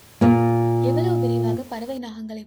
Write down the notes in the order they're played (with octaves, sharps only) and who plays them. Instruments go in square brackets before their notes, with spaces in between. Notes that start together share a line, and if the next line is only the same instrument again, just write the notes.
[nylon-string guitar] A#2 A#3